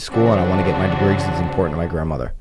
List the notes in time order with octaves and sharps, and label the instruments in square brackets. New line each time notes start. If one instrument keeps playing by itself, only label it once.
[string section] C#3 E3 C4 D4 F#4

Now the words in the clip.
school and I want to get my degree because it's important to my grandmother.